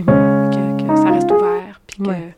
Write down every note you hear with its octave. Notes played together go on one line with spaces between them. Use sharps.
C#3 G#3 C#4
D#4
F4
G#4